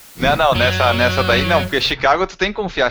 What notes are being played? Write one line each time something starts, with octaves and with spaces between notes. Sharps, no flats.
F#2 F#3